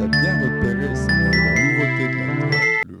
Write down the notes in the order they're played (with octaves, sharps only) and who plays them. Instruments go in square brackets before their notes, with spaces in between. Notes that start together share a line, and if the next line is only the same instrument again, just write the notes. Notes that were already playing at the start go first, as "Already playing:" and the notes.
Already playing: [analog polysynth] D2 A3
[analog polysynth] D3 [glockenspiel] A6
[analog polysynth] D2
G3
C3
[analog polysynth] E3 [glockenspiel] A6
[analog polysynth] C3 [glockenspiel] B6
[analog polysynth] E4 [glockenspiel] C7
[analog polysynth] E4
E4
D3
[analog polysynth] A4 [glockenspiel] B6
[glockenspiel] C7